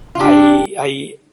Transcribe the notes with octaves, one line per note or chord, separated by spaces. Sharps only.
F4
D4 G4